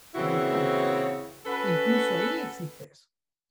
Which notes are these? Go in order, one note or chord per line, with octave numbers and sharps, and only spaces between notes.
A#2 C#3 E3 C4 E4 F#4
C#4 F#4 A4 B4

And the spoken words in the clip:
y cristal. Incluso ahí existe eso.